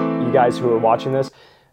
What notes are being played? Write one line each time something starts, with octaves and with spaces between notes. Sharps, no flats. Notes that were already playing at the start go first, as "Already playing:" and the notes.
Already playing: E3 A3 C4 D6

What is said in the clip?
you guys who are watching this,